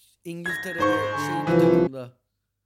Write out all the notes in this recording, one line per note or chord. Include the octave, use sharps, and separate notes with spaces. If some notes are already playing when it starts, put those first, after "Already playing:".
G#6 A#6
G#2 C5 C#6
D3 G#5
C2 E3 F3